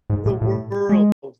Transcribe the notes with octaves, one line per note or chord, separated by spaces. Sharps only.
G#2
A2
A2
G#3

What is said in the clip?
the world